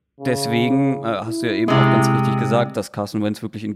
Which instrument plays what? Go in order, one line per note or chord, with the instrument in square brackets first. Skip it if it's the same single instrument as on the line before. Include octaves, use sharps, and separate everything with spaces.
[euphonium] C#3
E4
[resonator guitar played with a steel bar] C3 G#3